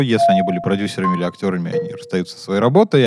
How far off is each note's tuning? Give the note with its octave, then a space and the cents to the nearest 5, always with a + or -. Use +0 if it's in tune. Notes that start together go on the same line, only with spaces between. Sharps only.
F5 -35
C6 +25
A#4 +40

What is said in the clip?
Если они были продюсерами или актерами, они расстаются со своей работой.